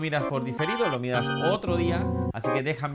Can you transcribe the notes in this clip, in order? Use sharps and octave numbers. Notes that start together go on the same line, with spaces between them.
C#4 E4 C5 D5
A#3
G5 A5 C6 D6 F#6
C#3 A#3 G4 D#6 F#6 G6
F2 A#2 F#3 B3 C4
D#4 G4 G#4 C5 C#5 D#5